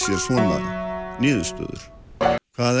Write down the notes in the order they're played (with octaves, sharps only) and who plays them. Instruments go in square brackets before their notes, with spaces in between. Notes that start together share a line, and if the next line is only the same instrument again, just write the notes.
[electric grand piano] F#4 C6 F6
[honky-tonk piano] F#3 [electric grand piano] E5 C#6
[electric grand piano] F2 C3 A#3 [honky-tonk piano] C#5 D5 F#5